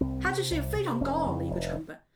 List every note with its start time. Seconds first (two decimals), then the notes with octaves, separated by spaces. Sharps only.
0.01 C2 C4
0.26 C3
0.51 C2
0.76 C3
1.01 F1 C#4
1.26 F2 C#3
1.51 F1